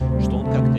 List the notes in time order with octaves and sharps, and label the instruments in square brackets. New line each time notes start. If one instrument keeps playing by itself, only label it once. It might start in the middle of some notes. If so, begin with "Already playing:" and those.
Already playing: [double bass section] D2 C3
G3
D2 C3 A3